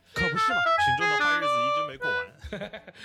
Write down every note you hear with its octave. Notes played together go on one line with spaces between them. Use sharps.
A#4
A4
F5
E5
G#5
G#4
D4
D5
B4